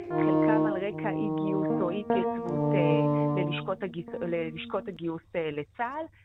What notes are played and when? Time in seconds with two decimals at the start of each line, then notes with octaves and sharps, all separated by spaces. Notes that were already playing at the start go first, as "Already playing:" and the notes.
Already playing: F4 G4
0.11 D#3 F4
0.91 D#3
1.70 A#3
2.10 A#3
2.49 D3
4.08 A#3